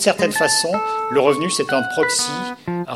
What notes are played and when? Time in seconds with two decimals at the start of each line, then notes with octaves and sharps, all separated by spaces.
0.19 G#3
0.36 A5
0.74 A4
1.27 C#6
1.69 F#5
2.03 B4
2.19 B3
2.68 F3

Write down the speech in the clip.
certaine façon, le revenu, c'est un proxy, un